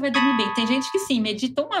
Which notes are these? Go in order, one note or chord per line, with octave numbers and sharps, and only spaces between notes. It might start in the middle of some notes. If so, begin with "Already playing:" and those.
A5 B5 C#6 D#6 G#6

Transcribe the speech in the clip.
vai dormir bem. Tem gente que sim, medita uma